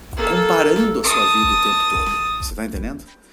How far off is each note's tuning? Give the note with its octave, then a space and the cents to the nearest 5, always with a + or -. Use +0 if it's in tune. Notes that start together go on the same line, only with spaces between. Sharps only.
A#3 +0 A4 -15
A5 +5 D#6 +5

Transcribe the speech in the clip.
comparando a sua vida o tempo todo. Você tá entendendo?